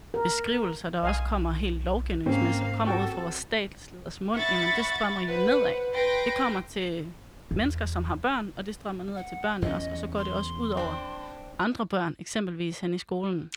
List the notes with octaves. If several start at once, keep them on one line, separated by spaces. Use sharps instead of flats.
A#4
B1 D#5 F5 G#5
G#2 A#3 C4 C#4 F5
F#4 A4 G5 C#6
E5 F#5 B5 C#6 A6
B4 C5 F#5
B4 G5 C6 A#6 D7
E2
F#5
E2 C#4 D#5
C6
C4 D4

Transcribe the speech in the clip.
beskrivelser, der også kommer helt lovgivningsmæssigt, kommer ud fra vores statsleders mund, jamen det strømmer jo nedad. Det kommer til mennesker, som har børn, og det strømmer nedad til børnene også, og så går det også ud over andre børn, eksempelvis hen i skolen.